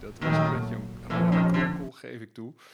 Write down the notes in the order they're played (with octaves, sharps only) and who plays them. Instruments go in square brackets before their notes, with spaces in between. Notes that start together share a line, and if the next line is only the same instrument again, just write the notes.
[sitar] D#2 D#3 [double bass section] A#2 F#3 A3
[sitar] E2 E3 [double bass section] A#2 F3 A3 C#4
[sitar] D#2 D#3
D3